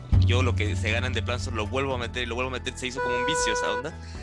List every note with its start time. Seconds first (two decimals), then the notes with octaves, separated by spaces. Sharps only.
0.12 F#2 G#3
2.97 B4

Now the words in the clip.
yo lo que se ganan de plan lo vuelvo a meter y lo vuelvo a meter, se hizo como un vicio esa onda.